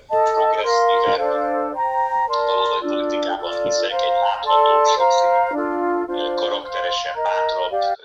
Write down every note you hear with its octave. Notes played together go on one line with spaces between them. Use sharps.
A4 D#5 A5
A#4 F5 C6
D4 A4 C5 F5
C5 G5 A#5
A#4 D5 A5 C6
D4 F4 A4 D5
F4 A4 D5
C5 F5 A#5
A4 D5 A5 C6
C5 F5 A#5
D4 F4 A4
D4 F4 C5
C5 F5 C6
A#4 D#5 A#5
G4 D5 F5